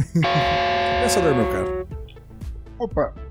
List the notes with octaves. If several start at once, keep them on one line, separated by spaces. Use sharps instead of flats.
F#4 C#5 F5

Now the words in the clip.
Pensador, meu caro. Opa,